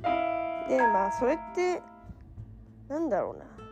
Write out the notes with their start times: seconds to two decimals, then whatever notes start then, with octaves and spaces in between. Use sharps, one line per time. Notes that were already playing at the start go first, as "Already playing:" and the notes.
0.04 E4 D#5 F5
0.79 A#5 G#6